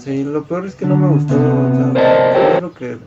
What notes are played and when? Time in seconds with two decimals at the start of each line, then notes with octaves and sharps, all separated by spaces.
0.84 D3
1.29 C3 B3
1.95 A#4 C5 D5 D#5 F#5 A5
2.35 F4 G4 A4 A#4 C#5 G5